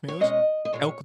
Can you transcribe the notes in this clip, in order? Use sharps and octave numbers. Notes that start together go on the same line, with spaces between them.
C#5
B2 G#3 C#4 D#5
D#5
A#2 G#3 C#4 C#5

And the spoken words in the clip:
Meeuwis. Elke